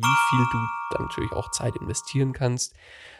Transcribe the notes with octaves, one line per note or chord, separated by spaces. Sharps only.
A#5 C#6 D6 F6 D7 E7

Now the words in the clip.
wie viel du dann natürlich auch Zeit investieren kannst.